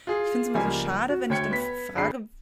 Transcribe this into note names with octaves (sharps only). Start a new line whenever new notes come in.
F4 G#4
C#2 F3 G3 A#3 G#5
F#4
D2 C#5 G5 G#6 C#7
B3 B6
G#1 D4 G#4 B5 C7